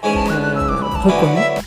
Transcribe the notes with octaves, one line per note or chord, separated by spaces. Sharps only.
G#2 E3 G#3 C#4 G#4 G#5
A5
F#6
F#6
E6
D6
B5
A5
D2 D3 F#3 B3 E4 G#5
F#5
E5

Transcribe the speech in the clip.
euh, reconnu